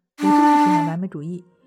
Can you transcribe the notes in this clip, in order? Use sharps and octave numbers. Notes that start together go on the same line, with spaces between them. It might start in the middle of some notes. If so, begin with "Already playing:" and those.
D4